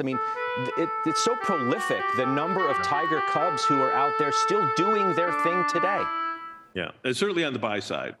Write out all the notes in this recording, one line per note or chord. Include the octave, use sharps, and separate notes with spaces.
A4
B4
A4
A4
G4
F#4
G4
A4
A4
F#4
G4
F#4
G4
A4
A4
D4
D4
D4
E4